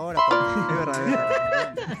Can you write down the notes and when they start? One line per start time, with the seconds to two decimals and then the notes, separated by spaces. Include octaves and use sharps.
0.17 E5 B5 C6
0.31 A#3 F4 D5
1.12 E5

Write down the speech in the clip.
hora, 45 Es verdad, es minutos.